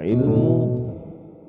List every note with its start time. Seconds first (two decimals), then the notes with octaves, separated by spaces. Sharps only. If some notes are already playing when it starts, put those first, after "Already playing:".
0.12 B2
0.20 D3
0.27 A2
0.35 B2